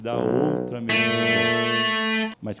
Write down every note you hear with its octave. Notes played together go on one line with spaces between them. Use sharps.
B1
A#2 A3